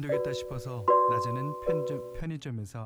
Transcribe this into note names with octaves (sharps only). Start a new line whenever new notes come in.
F#4 B4 D5
F#4 B4 D5 C6
F#4 B4 D5